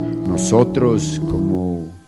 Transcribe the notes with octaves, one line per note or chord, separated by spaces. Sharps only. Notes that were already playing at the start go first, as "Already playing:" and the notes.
Already playing: A#1 E3
F#3
D#2
E3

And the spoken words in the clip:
Nosotros, como